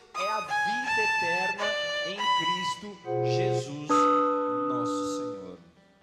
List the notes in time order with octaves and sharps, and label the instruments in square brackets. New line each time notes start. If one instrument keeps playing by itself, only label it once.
[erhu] D#6
G#5
A5
D5
B5
[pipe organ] B2 F4 G#4 C5 F#5
[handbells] D4 B4 D#6 E6